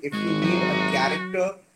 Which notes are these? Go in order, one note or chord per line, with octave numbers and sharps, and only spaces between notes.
G#1 G#3 F#4
F#3 E5 A#5